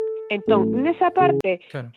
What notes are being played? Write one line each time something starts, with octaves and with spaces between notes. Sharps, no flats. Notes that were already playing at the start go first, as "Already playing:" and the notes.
Already playing: A4
A1 A2 F#3 A4
C#3 E3 G#4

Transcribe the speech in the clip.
Entón, nesa parte, claro.